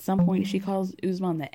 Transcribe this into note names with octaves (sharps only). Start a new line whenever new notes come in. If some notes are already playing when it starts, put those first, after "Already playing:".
F3
F#3
G3